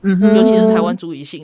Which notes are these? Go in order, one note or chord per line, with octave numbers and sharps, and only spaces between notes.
A3